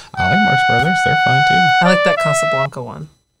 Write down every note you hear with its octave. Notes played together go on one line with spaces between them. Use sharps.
F#5
F#5
D5
E5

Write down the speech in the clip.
I like Marx Brothers. They're fine too. I like that Casablanca one.